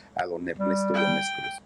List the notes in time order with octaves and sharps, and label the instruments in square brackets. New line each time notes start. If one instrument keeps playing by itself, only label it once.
[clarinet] G3
[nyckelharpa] G5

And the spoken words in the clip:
a don Ernesto Gómez Cruz.